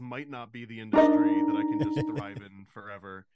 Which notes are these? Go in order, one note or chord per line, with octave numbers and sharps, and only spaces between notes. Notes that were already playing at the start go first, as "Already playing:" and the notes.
D4 D#4 A#4 D#5 A#5